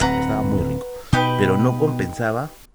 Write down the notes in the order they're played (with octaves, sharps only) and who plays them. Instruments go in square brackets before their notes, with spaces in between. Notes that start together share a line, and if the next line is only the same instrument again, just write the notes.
[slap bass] D1 C4 [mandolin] B4 F#5 A#5
[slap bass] B2 [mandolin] D#4 G4 B4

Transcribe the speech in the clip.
Estaba muy rico. Pero no compensaba